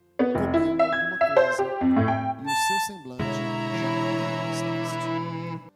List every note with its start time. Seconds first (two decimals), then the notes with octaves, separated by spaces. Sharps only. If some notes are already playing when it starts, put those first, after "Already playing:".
0.19 B3
0.35 F1
0.54 E4
0.79 E5
0.92 G#6
1.21 E5
1.37 C5
1.59 G4
1.81 F2
1.96 A2
2.08 G5
2.48 A5
3.19 B2 D3 G#3 E4 C#5 A#5
3.74 E3